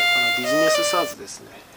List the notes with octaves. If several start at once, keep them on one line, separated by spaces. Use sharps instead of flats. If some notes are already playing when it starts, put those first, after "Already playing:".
Already playing: F5
D#5
D5